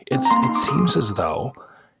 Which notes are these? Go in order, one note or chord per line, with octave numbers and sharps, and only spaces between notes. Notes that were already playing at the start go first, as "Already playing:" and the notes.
C4
A#5
A#3 C6
C6
D#4
D6
G#4 D#6